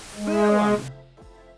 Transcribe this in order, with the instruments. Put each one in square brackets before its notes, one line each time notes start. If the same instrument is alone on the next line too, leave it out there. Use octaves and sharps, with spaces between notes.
[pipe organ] G#3